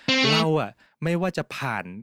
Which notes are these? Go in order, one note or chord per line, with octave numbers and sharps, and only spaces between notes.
C4
A3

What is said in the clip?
เราอะไม่ว่าจะผ่าน